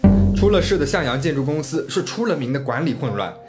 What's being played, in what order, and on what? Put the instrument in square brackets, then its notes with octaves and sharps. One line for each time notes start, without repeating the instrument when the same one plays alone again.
[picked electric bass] F1 F#2 G3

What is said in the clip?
出了事的向阳建筑公司是出了名的管理混乱。